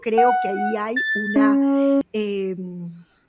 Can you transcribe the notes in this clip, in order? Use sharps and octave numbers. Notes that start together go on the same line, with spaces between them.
F#5
A6
C#4